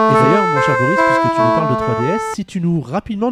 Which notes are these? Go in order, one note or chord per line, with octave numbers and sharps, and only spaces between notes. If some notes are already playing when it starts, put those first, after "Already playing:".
Already playing: A3
A4
C5
E4
A3
A4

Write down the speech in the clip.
Et d'ailleurs, mon cher Boris, puisque tu nous parles de 3DS, si tu nous rapidement